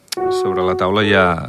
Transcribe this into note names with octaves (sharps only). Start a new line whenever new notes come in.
F#4
A4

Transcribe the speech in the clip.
sobre la taula hi ha